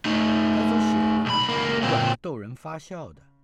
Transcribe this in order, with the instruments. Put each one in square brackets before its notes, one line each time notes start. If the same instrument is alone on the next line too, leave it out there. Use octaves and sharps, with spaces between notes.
[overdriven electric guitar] A3 D#4
B1 B5
C#2 A#3
A#2 C4